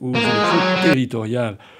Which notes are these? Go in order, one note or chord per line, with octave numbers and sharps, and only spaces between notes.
A#3
G#3
F3
F#3
F#3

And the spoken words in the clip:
aux élections territoriales